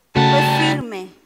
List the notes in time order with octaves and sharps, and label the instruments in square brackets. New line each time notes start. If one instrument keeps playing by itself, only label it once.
[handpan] C#3 A3 F#4 [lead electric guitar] G3 F#5 [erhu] A5